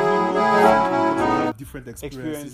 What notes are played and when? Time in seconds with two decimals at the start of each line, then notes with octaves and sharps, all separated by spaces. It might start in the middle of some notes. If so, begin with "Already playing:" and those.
Already playing: F#3 E4 G#4
0.12 A2
0.34 A2 E4 G#4
0.52 F#3 D#4
0.62 C#4 E4
0.76 F#3
0.90 C#4 E4
0.98 A2
1.19 C#3 B3 D#4